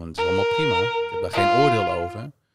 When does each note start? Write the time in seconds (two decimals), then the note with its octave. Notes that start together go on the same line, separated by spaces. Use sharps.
0.18 A#4
1.33 F4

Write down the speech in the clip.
En het is allemaal prima. Ik heb daar geen oordeel over.